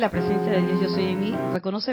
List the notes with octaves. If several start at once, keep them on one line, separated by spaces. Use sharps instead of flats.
C#3 F3 G#3 C#4 F#4
F3 G#3 C4
G2 D3 F#3
C3 D#3 G3 C4 E4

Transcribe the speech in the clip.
la presencia de Dios Yo Soy en mí. Reconoce,